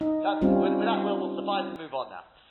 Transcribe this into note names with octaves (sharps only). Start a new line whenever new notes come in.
D#4
G3 C4 C#4 F4